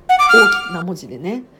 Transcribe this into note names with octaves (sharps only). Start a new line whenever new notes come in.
F#5
D6
F6